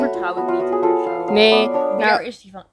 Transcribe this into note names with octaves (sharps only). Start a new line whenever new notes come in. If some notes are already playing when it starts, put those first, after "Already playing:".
Already playing: A3 F#4 B4 C#5
F4
B3 F#4
F4
B3 F#4
G#4
F4 A4
F4 F5
F#3 F5
C#5
B3 D5
D4 C#5